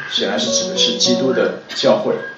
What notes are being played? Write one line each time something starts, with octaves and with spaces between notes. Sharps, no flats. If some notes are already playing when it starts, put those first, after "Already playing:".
A#3
C#5
F#3
B4
F#3 C#5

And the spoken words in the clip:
显然是指的是基督的教会，